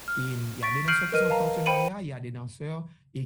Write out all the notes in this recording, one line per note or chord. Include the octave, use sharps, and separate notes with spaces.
F6
C#6 A6 B6 D7
F6 G6 C7 D7 D#7 F#7
A#4 B4 D#5 F6 D#7
F5 A5 A#5
C5 G5 B5 C#7 D#7 F#7